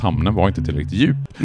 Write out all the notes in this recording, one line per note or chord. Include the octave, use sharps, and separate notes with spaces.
E2 B2
E2 C#3 B3
C#3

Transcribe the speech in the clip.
hamnen var inte tillräckligt djup.